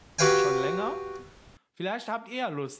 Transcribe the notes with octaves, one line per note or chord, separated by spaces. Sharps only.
F#4 G4 B4 F5 G5 G#5